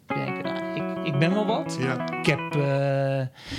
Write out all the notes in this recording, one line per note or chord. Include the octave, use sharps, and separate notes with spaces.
C#4 G#4
F#3 F#4
F#3 E4
F#3
F#3
F#3
F#3
C#4
E3
E3
B3
E3 E4
F#4
E3
G#4
E3 B4
E3 B4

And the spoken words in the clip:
denken, nou, ik, ik ben wel wat. Ja, Ik heb, eh,